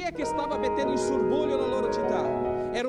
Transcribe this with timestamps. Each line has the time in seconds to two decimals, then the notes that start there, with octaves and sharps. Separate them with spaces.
0.15 B4
0.21 D#4 A#4
0.51 G#3 G#4
0.62 A#4
0.82 B2 B4 D#5
0.98 G#4
1.02 A#4
1.13 B2
1.23 G#4
1.43 D#4 G#4
1.59 A#4
1.63 G#4 B4
1.73 G#3
1.84 A#4 C#5
2.03 B2 D#5 F#5
2.24 E5 G#5
2.35 B2
2.45 D#5 F#5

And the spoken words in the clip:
è che stava mettendo in sorboglio la loro città? Era